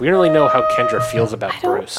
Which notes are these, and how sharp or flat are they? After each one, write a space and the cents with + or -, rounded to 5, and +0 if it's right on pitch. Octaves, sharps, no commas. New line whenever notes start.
D#5 +10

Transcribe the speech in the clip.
We don't really know how Kendra feels about I Bruce.